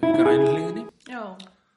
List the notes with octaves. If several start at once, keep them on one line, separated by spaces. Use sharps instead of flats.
E4
E4
G#4